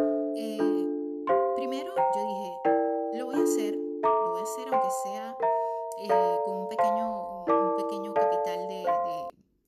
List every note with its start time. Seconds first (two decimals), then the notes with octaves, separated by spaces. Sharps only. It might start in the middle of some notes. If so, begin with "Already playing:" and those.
Already playing: D4 A4 C5 E5
0.59 D4 F4 A4
1.27 G4 C5 F5 C6
1.96 C5 G5 A#5
2.65 E4 A#4 D5 G5
3.34 D4 F4 A4
4.03 A4 E5 A#5 D6
4.72 C5 G5 C6
5.40 A#4 E5 A#5
6.09 A4 D5 F5 A#5
6.79 C5 F5 A5 C6
7.47 E4 A#4 D5 A5 D6
8.16 A4 D5 F5 A5
8.84 C5 F5 C6